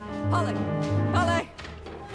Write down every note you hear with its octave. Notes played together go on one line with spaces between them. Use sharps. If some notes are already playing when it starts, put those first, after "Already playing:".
Already playing: G#3
D4
G#2
G#3
D#3 D4
G#2
A#2
F#2
D4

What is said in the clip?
Polly! Polly!